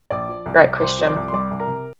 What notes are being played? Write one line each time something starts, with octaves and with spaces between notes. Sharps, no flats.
A#1 D5 D6
F3
C2
C3
D6
C2 C5 C6
F3
D5 D6
C2
C6
G3 D5 D6
C2
A#4 A#5
C3